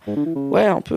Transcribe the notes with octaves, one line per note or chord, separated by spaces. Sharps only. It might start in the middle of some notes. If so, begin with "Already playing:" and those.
G#2
D3
E3
C#3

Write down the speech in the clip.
ouais un peu.